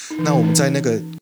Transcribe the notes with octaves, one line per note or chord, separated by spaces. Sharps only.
D#4
E3
D#4
E3
C#4